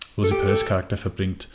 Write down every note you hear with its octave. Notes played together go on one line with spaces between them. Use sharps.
A4
G4
A4